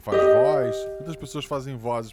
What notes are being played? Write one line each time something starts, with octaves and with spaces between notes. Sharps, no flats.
G4 D#5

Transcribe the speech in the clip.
faz voz. Muitas pessoas fazem vozes